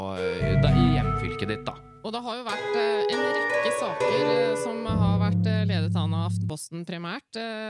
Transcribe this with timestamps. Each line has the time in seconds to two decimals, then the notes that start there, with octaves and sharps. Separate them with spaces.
0.17 A#4
0.41 G#1 C#3 F#3 E5
0.67 B3
1.01 A4
2.49 G#4 B4
3.12 D4 A#4 D5
3.50 B4 C#5
3.78 A3
4.00 C#3 D4 B4
4.89 G#2 F3